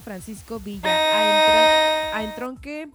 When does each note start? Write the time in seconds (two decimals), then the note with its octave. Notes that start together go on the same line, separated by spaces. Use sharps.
0.84 D#4 A#6